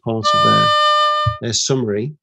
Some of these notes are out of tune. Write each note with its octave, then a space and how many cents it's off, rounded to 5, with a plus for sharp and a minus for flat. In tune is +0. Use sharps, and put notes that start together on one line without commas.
D5 +40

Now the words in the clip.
part of their their summary